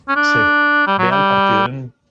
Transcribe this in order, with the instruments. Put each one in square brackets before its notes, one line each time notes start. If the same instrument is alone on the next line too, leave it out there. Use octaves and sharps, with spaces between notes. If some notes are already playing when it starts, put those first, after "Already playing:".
[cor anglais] C#4
D4
G3
F#3
G3